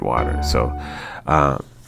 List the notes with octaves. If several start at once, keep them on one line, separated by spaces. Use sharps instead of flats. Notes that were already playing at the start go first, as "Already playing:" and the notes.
D2 F#5